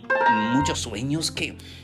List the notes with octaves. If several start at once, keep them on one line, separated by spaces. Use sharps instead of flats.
C5
A5
A#4
A#5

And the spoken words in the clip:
muchos sueños que,